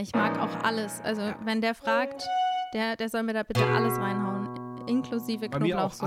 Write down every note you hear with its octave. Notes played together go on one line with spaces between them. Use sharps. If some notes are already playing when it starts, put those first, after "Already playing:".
A#2 E3 F3 G#3 C#4 D#4
C#4
F#5
B2 G#4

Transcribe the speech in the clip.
Ich mag auch alles. Also Ja. wenn der fragt, der, der soll mir da bitte alles reinhauen, inklusive Bei mir auch Knoblauchsoße.